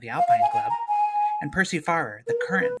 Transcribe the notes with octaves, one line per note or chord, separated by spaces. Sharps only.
F5
F5
G#5
G#5
A#5
G#5
A#4
B4
B4
B4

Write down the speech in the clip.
the Alpine Club, and Percy Farrar, the current